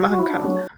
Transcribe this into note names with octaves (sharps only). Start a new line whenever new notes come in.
F#4
E4
D4
F#3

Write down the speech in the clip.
machen kann.